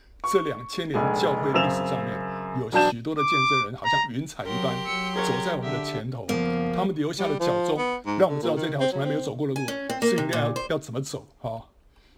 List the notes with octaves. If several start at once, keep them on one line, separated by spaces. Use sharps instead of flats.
C#6
F1 A#1 G#3 G#5
F#2 C#3 C4 E6 E7 F7
E1 F#3 D4 A5 G6 E7
D6
A#5
F#3 G4 A#4 C6
F#3 E6 C#7
G#4 A#4 C#5 A#5 G#6
D3 G4 E5
F#1 F3 A#3 B3
G3
F3
B3
G#2
D3
A#2
D#3
C4
F#3
C4
G#5
C#4
C4
A#3
C3
A#2
C5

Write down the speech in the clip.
这两千年教会历史上面有许多的见证人，好像云彩一般走在我们的前头，他们留下的脚踪，让我们知道这条从来没有走过的路是应该要要怎么走啊。